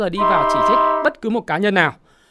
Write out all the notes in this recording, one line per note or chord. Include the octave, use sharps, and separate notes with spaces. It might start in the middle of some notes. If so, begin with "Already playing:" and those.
D#4 G4 E5 B5 C6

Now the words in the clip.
giờ đi vào chỉ trích bất cứ một cá nhân nào,